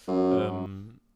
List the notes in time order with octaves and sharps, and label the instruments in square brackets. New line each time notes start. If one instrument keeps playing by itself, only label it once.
[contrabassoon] F#2